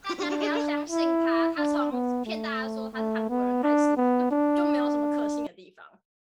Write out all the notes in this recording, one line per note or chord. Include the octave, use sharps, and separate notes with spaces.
D4
E4
D4
B3
A3
A3
B3
D4
B3
D4